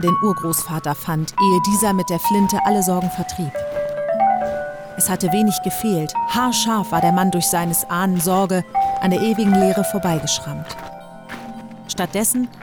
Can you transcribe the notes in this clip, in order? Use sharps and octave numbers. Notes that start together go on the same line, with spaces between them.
C#6
B5
A#5
G5
F#5
D5
D5
D5
E5
G5
F#5
D5
F#5
A#5
F#5
G5
G5
F#5
E5